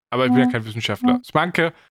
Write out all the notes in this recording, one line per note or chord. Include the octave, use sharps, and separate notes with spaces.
B3
B3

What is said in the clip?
Aber ich bin ja kein Wissenschaftler. Smanke